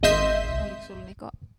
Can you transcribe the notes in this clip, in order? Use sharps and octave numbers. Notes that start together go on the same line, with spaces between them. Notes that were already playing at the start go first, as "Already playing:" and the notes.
G#1 D#5 E5 C6 G6 B6